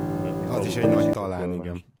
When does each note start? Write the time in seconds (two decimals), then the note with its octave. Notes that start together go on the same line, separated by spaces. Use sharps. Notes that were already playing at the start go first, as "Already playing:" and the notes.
Already playing: A1 G2 D3
0.83 A1 A2 E3 D4